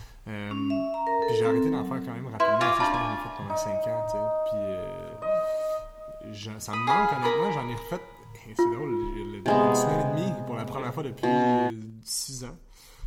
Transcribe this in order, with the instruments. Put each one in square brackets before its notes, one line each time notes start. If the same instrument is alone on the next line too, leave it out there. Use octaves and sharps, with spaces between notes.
[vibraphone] C#4
E5
A#5
A#4
A4
C4
F#3
[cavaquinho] E4 [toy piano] B4 C6
[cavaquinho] F4 G#5 D6 [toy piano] E5 F5 C#6
[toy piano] D4 F4 A5 [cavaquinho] D5
[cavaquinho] G#5
[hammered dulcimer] D#4
D#5
[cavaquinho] B5 D#6
G#4 F5 B5
A#4 B5 D6
[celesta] F4
[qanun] C3 G#3 B3
B2